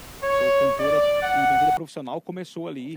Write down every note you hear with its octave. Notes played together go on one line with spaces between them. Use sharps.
C#5
D5
F#5